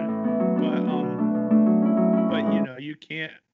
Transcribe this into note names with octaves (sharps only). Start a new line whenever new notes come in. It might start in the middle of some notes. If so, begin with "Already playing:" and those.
Already playing: E3 A3 C#4 E4
A2
E3 B3
F#3
B3 D4 F#4
F#3
B3 D4 F#4
B2
A3 D4
B2
A3 D4
F#3
C#4 E4
F#3
C#4 E4
A2
E3 G#3 C#4